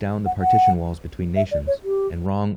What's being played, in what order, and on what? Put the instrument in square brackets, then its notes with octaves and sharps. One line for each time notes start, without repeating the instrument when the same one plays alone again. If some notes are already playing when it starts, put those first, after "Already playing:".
[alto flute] F#5
F#5
E5
D5
C#5
G4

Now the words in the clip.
down the partition walls between nations, and wrong